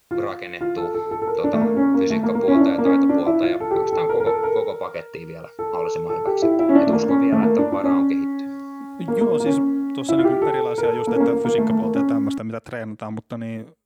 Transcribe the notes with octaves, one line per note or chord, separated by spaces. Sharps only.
F4
F4
A4
A4
A4
A4
A#4
D4
A3
A#3
C#4
A#3
A3
A#3
A#3
C#4
E4
D4
A#3
C#4
D4
E4
F4
A4
G4
A4
A4
A#4
A#4
A4
A#4
A4
A4
G4
E4
E4
C#4
D4
A3
A#3
C#4
A3
A#3
D4
D4
C#4
A#3
A#3
A#3
C#4
E4
F4
G4
A4
A#4
A4
A#3
C#4
A#3
A#3
A#3
A3
A3
A#3
C#4